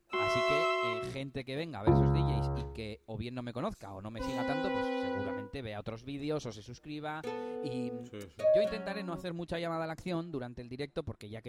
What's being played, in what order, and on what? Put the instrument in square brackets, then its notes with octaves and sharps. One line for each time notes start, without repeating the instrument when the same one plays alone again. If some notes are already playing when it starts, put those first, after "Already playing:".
[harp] F#4 [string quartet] E5 E6 [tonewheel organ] C6
[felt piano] C#2
[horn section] C4 B4
[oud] B3 A4
C#5 D#5
F#3 C#4